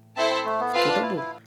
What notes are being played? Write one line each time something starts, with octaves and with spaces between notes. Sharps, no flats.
C4 E4 A4 C5 E5 A5
C4
A3
B3
C4 F4 B4 F5 A5
D4
E4
E4